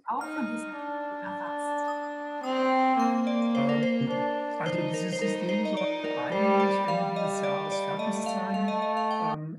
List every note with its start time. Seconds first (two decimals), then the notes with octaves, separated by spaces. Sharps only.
0.21 D#4 F6
0.77 D4
1.88 D#6
2.43 C4 D#6
2.99 A#3 C6
3.27 D5
3.55 C5
3.69 A#4
3.83 C5
4.11 D4 C5
4.66 D#4 C5
4.94 A#4
5.13 C5
5.22 D#4 A#4
5.49 C5
5.65 D#5
5.77 D5
6.04 A#4
6.32 G3 C5
6.60 D5
6.88 G3 F5
7.16 D#5
7.43 D5
7.72 D5
7.99 A3 D#5
8.26 F5
8.54 A3 F5
8.68 D#5
8.82 D#5
8.97 F5
9.11 G5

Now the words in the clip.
auch von diesem Problem erfasst? Ähm, also dieses System soll eigentlich Ende dieses Jahres fertig sein. Ähm,